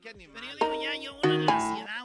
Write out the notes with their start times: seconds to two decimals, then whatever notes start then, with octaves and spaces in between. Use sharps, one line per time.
0.61 D#4 A#4
1.23 D#3 F#4
1.48 A2 G#5